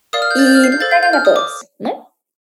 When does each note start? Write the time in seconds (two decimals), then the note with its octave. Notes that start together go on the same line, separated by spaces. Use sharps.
0.13 A#4 D5 F5 D#6
0.22 F6
0.31 G6
0.39 A6
0.47 G6
0.55 F6
0.64 C7
0.72 G6
0.80 A4 C5 F5 A6
0.91 G6
1.03 G6
1.13 F6
1.25 D#6
1.36 D6